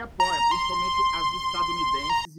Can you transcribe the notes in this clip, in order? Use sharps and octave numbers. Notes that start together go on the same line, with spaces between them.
A#5
C6
A#5